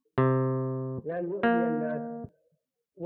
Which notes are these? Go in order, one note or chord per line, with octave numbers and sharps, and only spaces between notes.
C3
A#3